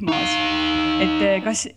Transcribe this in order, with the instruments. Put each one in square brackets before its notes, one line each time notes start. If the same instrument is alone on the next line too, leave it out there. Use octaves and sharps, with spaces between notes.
[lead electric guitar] D#4 F5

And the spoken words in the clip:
maas. et kas